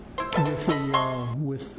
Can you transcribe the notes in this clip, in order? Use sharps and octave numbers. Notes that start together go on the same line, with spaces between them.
E4 C5
A4 B4 E5 A5
E3
A4 D#5 B5
G#3 A5 C6 C#6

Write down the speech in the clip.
with the uh, with